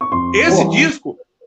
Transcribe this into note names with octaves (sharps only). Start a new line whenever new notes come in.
C#6
F2 C6
E3 G3